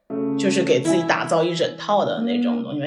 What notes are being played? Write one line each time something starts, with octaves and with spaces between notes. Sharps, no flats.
C#3 A3
E3 E4 E5 G#5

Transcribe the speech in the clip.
就是给自己打造一整套的那种东西嘛。